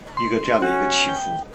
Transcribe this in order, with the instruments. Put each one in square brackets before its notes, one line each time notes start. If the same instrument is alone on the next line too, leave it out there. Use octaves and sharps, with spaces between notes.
[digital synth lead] C6
[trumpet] C#4 [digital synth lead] F#4
[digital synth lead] G5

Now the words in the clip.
一个这样的一个起伏